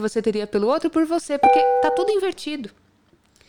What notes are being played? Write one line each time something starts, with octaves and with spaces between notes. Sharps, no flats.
B4 G5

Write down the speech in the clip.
você teria pelo outro por você, porque tá tudo invertido.